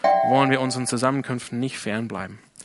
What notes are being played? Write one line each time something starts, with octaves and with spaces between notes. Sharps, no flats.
D5 E5 F#5 G5 C6